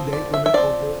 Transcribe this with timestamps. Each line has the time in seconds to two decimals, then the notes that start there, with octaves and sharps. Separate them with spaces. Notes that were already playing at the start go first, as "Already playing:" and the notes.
Already playing: F3 C4
0.13 D5
0.34 E5
0.46 E5
0.53 F3 C4 D5